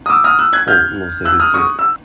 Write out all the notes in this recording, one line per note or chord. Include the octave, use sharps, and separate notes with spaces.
D#6
D6 E6
D#6 F6
E6 F#6
F#6 G#6
F6 G6
E6 F#6
D#6 F6
C#6 D#6
E6